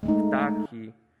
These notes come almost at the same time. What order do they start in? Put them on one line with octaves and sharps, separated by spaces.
G#3 A3 D#4